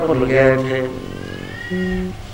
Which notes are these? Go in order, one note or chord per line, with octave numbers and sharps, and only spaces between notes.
C3
F#1
F#3